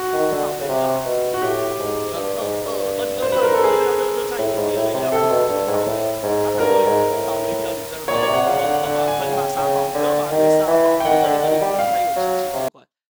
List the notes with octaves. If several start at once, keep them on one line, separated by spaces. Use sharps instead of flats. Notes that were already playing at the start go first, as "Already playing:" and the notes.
Already playing: F#4
D#3
D3
C#3
C3
B2
F#4
A2 G4
G#2
G2
G#2
G2
C5
B4
A#4
A4
G#4
A2
G#2
A2
C3
C3 A4
B2
G2
G#2
A2
G#2
G#2
G2 A#4
G#2
A2
A#2 C#5
D5
C#5
C3
F#5
C#3 F5
F#5
D3
D3 F#5
G#5
C#3
G5
C#3 G5
D3
D#3
E3
G5
D#3 F#5
D3
D#3
G3
F5
F#3
C3